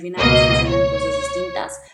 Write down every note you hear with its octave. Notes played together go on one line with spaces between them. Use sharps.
C#2 B2 A#3 D#5
C#5